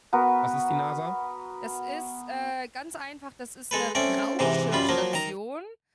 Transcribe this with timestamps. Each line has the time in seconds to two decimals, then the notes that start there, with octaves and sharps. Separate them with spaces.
0.13 B3 F#4 A#4 B4
3.71 G#3 A4 B4
3.95 A3 C4 C#4 D5
4.39 G#2 C3 E3 D#4
4.72 F#2 G3 F4 B5
4.89 F3 F#3 A#3
5.13 D#3 A#5